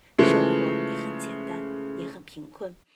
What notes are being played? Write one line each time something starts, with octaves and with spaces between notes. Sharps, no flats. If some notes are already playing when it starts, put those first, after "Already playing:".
C#3 E3 F3 G#3 A3